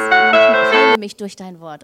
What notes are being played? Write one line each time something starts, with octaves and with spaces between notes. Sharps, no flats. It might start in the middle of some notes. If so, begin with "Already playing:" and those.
Already playing: A2
F#5
A2 E5
C5
A2 A4